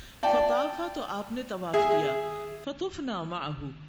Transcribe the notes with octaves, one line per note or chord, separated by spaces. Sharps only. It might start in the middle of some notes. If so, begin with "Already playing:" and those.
D5 G5 A5
G#4 E5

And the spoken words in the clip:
فتافا تو آپ نے طواف کیا فتف نہ ماہو